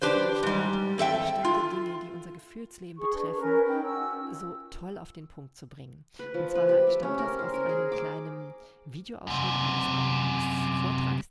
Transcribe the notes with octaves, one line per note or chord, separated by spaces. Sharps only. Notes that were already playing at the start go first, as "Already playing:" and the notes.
D4 G4 B4 C5
G#2 G3
C4 A4 E5 G5
F4
G#4 C#6
D4 B4
C#4 A#4 B4
D#4 G5
C#4 F#4 E6
F4
B4
F3
B4
G4
E5
C#4
A#4
C5
A#4
G#4
D6
F#2 C3